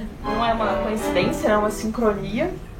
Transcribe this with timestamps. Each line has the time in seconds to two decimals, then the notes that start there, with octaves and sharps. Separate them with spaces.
0.22 B1 C#3 A3 D#4 G#5 C6
0.55 F#3 A3 D#4 B4 D5
0.96 D4 E4 G4 G#4 D#5
1.31 E3 G4